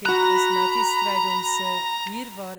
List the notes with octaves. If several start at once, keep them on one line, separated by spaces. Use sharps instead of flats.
F#4 A#5 B5 F#6